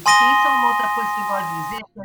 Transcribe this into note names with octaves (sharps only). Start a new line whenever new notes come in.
G#5 C6 D#6 A#6 D#7 G7